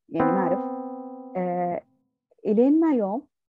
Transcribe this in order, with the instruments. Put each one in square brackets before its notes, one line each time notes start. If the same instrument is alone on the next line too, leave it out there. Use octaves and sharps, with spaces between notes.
[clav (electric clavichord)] B3 C4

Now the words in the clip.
يعني ما أعرف. آه إلين ما يوم